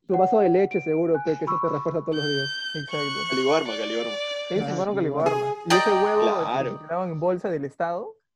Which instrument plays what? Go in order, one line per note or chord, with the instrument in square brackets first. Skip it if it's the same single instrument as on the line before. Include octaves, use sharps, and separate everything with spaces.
[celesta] C#5 F#5
D7
G#5 F#6
B5 C#6 E6
[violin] G6
C#6 F#6
D5
[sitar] G#4
[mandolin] D5 D#5 G5 A#5